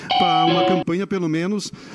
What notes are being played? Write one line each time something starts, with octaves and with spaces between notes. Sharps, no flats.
F#5 G5
E4 F4 C#5 F#5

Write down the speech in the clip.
para uma campanha, pelo menos,